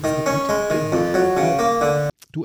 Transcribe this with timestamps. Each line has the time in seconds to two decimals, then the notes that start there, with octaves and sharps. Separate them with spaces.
0.04 D#3
0.26 C#4
0.49 G#3
0.70 D#3
0.92 F2
1.14 F#3
1.37 C#3
1.59 A#3
1.81 D3